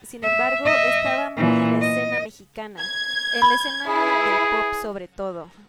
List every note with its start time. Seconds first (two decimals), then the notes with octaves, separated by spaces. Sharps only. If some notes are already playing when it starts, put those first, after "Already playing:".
0.23 E5
0.66 D#5 E5
1.37 A#2 E3
1.82 D#5
2.80 G#6
3.42 B5
3.88 E4 G#4 B4